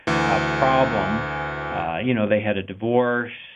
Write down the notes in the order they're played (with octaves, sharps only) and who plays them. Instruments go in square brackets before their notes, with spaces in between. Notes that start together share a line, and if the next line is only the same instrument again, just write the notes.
[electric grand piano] D2 E3